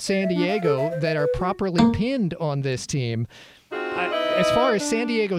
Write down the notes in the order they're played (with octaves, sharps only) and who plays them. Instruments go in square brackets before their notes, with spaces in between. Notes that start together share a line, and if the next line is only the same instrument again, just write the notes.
[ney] D5
E5
D4
F5
A4
E5
C5
E5
B4
F#4
[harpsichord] A#3
[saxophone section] C4 D#4 F4 F#4 G#4
B3 D#4 E4 D#5
D4